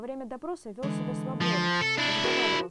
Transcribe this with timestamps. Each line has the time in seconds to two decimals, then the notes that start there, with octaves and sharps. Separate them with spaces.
0.83 D3 E3 G#3
1.42 F3
1.81 C3 A4
1.97 D4 E4
2.24 F#4 G#4 A#4